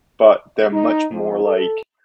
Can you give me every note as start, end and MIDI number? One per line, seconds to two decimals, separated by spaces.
0.72 1.05 63
1.11 1.41 41
1.43 1.77 69